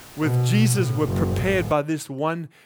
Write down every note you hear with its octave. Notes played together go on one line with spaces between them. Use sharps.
B2
A2
F#1
A1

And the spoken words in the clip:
with Jesus were prepared by this one